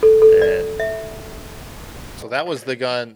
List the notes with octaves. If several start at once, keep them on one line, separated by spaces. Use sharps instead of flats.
A4
A4
D5
E5